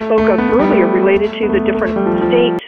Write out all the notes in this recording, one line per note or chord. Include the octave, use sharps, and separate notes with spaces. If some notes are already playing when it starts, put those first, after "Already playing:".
Already playing: A3
A3
A3
B3
B3
G3
A3
B3
A3
B3
A3
A3
A3
G3
F3
G3
F3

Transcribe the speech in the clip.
spoke of earlier, related to the different state